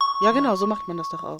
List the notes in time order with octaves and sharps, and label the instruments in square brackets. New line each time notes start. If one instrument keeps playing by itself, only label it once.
[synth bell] C#6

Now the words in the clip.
Ja, genau, so macht man das doch auch.